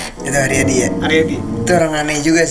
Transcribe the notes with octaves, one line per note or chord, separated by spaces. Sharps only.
F3 G#3 B3 D#4
G#2
F#2
G2
F#2 C3 F3 A#3
F#2
G#2
G#2
F#2 A2 D3 F3
A#2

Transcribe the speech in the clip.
Itu Haryadi ya. Ariadi Itu orang aneh juga sih.